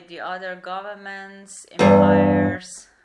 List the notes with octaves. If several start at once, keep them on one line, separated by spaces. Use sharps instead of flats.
E2 G2